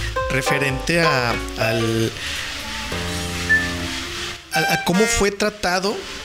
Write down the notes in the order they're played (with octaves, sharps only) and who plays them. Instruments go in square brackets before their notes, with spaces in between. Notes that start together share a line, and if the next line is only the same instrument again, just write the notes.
[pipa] C5
G3 B3 C4 D4
B4 E5 C6
C#4 F#4
C4 E5
A#3
[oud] F2
[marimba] A6
[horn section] G5
A#3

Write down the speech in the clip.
referente a, al, a, cómo fue tratado,